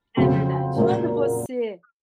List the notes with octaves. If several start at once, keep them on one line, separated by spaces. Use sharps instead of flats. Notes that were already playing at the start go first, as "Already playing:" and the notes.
F2 C#3 F#3 C4 F#4
A#2 G#3 C#4 F#4 A#4